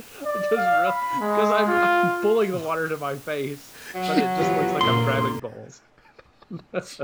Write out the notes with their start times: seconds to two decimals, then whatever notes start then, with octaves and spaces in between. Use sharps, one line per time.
0.25 D5
0.57 F5
0.87 B5
1.21 G#3
1.68 F4
3.96 F#3
4.38 E3 B3 F4 G4
4.81 A#2 D3 A#3 C6